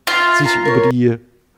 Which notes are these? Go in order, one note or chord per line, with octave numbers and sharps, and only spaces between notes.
F4 E5 C6
A#5
A#4 C#5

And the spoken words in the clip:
sich über die